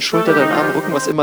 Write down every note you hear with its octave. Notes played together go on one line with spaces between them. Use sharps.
A3 A4
G3 G4
D#3 D#4
F3 F4
G3 G4
D#3 D#4
C4 C5